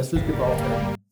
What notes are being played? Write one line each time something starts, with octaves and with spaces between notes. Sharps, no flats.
D1 G1 C#3 G3 A#3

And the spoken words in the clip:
Das wird gebraucht werden.